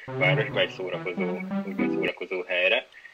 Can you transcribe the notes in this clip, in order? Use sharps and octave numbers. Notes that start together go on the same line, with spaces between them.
C3
D3
C3
B2
E3
G3
F#3
G3
E3 G3 B3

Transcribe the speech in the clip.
városba, egy szórakozó, úgymond szórakozó helyre,